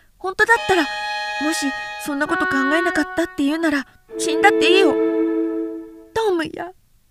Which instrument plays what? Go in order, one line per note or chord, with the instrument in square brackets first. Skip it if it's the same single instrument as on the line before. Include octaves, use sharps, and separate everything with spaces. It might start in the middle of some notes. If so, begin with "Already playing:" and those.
[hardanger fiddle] D#5 G#5
[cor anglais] F#4
[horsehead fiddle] E4 A4